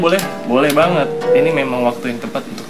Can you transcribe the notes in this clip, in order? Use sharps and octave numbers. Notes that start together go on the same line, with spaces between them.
D4 E4 G4 G#4
D#3 F#3 G4 G#4 C#5
E3 A#3 D4 F#4 A#4 B4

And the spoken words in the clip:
boleh? Boleh banget. Ini memang waktu yang tepat untuk